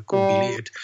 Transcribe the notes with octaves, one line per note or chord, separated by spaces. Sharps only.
G3